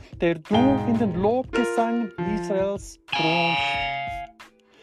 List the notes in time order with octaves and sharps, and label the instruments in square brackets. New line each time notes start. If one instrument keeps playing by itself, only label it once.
[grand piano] E1 G#2 G#4 F5 G5 G7
F4 A#4 F6
F3
[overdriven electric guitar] F5 G#5